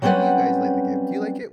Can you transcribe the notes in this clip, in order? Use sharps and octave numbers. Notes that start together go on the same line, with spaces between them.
F#3 G3 C4 C#4 B4 F#5